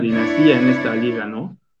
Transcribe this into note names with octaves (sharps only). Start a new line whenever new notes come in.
D4 E4 B4 C#5 D5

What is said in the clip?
dinastía en esta liga, ¿no?